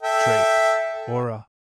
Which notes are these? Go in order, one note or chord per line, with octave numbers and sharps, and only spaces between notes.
A4 E5 G5